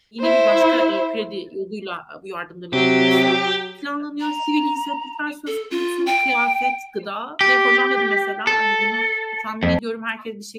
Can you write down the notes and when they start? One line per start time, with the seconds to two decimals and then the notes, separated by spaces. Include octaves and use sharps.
0.20 E4 C5
2.73 C3 F#3 G4
4.20 A#5
5.47 A4
5.71 F4
6.06 G5
7.41 G4
8.47 A4
9.63 F2